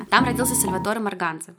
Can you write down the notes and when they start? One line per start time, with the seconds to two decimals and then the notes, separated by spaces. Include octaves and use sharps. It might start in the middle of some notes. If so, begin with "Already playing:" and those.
0.17 E2 C#3 F3 B5
0.42 A#5
0.68 C#3 F3 A#5